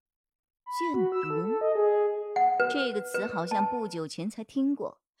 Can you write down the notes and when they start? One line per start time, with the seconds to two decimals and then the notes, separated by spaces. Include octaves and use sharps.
0.66 B5
0.94 F#4
1.12 E6
1.30 A4
1.43 A4
1.61 D#5
1.75 G#4
2.36 F#5
2.60 B4
3.14 B4
3.51 A5